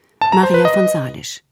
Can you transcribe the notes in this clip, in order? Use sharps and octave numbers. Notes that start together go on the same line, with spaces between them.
A5
A#5
C5
B4
D#5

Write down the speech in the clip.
Maria von Salisch.